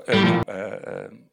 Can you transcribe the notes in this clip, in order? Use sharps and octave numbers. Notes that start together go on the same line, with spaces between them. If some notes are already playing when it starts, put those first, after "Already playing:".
A2 G3
A#2 F3